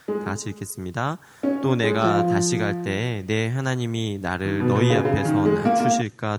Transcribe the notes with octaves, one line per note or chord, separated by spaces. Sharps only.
G#3
C#4
G#3
F3
D#3
B2
B2
C#3
C#3
D#3
G#3
A#3
A#3